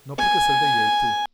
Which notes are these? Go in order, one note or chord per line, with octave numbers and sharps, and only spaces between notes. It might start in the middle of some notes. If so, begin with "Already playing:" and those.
G#5